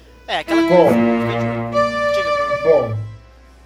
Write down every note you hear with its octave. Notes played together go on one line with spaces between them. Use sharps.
E4
A#2
D5